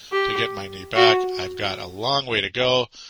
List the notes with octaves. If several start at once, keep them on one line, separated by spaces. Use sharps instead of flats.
G4
F#4